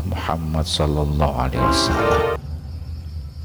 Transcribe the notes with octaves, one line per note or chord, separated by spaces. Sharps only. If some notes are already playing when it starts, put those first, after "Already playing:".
C4 C#4 E4 G4 C5
F4 G4 A4 A#4 D5 D#5